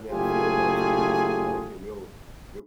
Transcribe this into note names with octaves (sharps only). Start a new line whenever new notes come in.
F#1 A3 F4 G4 G#4 G#5